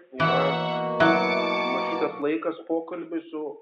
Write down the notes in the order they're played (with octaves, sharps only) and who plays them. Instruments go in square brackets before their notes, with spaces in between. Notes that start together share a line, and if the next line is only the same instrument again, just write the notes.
[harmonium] B2 A#3 F#4 [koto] E3 [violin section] E5 F#5
[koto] F#3 [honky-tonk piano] E4 [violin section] A5 D6 C#7